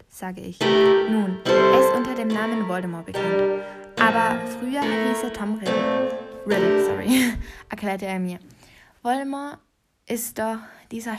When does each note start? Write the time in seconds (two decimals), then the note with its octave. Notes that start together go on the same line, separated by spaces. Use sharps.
0.61 A3 E4 G4 A#4
1.45 G3 C4 E4 A4 C5
2.30 A3 E4 A#4
3.14 G3 D4 G4 A#4
3.97 A2 F3 A#3
4.82 A3 E4 A#4
5.66 A#2 A3 C4
6.50 D3 A3 E4 G4 A#4